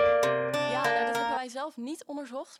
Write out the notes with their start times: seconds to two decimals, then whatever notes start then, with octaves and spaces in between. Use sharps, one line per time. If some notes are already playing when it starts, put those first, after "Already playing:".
Already playing: A#3 D5
0.23 C3
0.54 D4
0.84 A#3
1.15 A#4